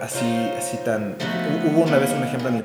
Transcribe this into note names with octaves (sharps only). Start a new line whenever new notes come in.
D#4 F4 C5 C#5
F3 A3 B3 D#4 F#4
F#2 D#3 A#3 B3 D#4
A#2